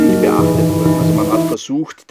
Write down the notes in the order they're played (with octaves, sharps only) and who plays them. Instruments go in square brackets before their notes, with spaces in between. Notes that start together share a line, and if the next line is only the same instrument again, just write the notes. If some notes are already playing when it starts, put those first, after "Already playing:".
Already playing: [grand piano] A#3 [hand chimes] D#4
[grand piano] F#3
G#4
E3
E3
E3
[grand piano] E3 [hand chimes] D#4
[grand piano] E3
E3
E4